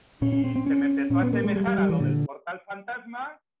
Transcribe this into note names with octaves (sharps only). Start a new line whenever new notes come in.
A#2 C#4
C#4
C4
C4
C#4
A#2 C#4
B3
A#3
G#3
G3
G3
G3
E3
A#2 D3